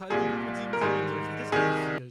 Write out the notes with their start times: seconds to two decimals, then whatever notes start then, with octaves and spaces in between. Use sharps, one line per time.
0.10 C2 A#2 G3 G#4
0.73 A#4
0.81 G#2 D#3 G3 G#4
1.52 C2 C3 D#3 G#4